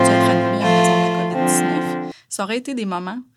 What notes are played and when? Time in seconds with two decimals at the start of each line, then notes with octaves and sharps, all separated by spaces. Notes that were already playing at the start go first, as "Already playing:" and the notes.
Already playing: A2 F3 C4 F4
0.60 F3 A3 F4
1.32 D3 F3 C4